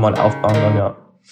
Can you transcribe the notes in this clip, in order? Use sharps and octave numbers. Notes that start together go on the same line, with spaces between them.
C#3 D#4 G4 A#4 D#5
D#3
D3 D#4 G4 A#4 D#5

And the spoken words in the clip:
mal aufbauen dann, ja